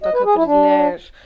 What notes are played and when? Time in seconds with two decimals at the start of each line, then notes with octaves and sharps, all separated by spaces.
0.04 D#5
0.14 B4
0.25 G#4
0.36 E4
0.47 D4